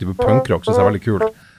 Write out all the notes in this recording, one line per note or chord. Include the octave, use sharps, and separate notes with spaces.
B3
C4
A3
B3
A3